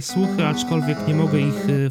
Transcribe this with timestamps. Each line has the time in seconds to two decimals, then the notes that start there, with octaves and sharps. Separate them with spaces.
0.09 B3
0.24 G3
0.38 E2
0.53 B3
0.68 B3
0.82 E3
0.97 G#2
1.12 G3
1.27 G#2
1.42 G#2
1.56 G3